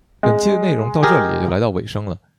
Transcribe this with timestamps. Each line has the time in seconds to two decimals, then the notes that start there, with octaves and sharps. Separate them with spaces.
0.23 G#3
1.03 G4 G#4 A#4